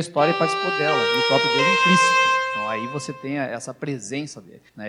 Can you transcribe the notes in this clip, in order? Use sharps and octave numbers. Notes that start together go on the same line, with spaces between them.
G4
A#4
C5